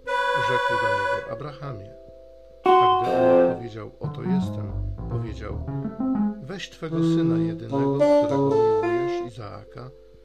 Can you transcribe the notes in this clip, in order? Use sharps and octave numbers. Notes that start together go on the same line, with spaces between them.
B4 C#5
F#4 C6
F2 C3 C5
D3
F#3
G#2
G1
A1
A#2
C2
D#1
C#3
A3
C4
G#3
E3
C#3
D4
C#3
A4
F4